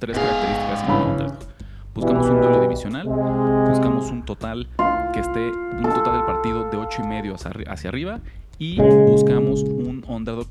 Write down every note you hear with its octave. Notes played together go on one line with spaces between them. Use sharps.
G#2 B3 G#4 F5
G2 C#3 E3 B5
B2 E3 G3
C3 G#3
F4
A4
A#2 C#3 G#3